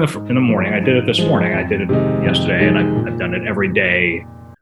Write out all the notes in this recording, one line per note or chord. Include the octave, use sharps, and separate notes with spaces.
G#2
F3 G#3
G#2
F3 G#3
F2
C3 D#3 G#3 D#4
F2
C3 D#3 G#3 D#4
A#2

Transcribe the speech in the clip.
the in the morning. I did it this morning. I did it yesterday, and I've, I've done it every day,